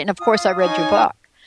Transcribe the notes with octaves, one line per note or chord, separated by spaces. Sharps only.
F4 D#6
D#4 C#5 G#5 C#6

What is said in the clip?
And of course, I read your book.